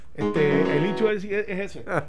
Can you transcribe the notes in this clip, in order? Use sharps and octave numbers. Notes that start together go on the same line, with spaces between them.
G#2 G#3
F#3
F#2 E3
F#3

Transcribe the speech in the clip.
Este, el hecho es, es ese.